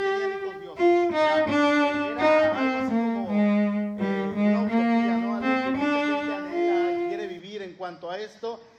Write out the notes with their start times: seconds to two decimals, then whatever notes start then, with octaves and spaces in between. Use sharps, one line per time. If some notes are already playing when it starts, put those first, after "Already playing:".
Already playing: G4
0.77 F4
1.12 D#4
1.48 D4
2.20 D#4
2.55 C4
2.91 A#3
3.27 G#3
3.99 G3
4.34 G#3
4.70 A#3
5.42 C4
5.77 D4
6.49 F4